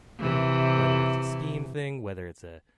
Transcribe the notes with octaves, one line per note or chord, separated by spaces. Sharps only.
C3 E3